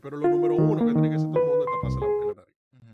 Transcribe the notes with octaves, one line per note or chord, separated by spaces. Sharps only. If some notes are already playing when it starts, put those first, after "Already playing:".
F4
D#3
A#3
D#3
B4
C6
C2
G#4